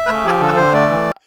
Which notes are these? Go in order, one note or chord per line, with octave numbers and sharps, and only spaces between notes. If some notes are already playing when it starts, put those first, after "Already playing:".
Already playing: E5
A3
F3 G4
D3 A4
D3 C5
A3 D5
E3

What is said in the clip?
Uh,